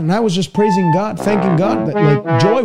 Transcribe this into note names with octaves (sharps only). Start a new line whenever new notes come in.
A5
C2
A2
G#3
E3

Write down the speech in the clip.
and I was just praising God, thanking God that like joy